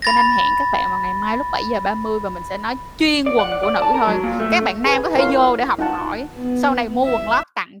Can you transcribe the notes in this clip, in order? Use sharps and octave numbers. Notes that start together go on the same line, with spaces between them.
B5 A6 A#6
D5
F#5
D5
D5
A5
A#4
F#3
A#2
A3
G#4 B4 G#5
E4 F4 A#4 C#5 F5 C6
D#4 F4 F#5 A5
B3
E5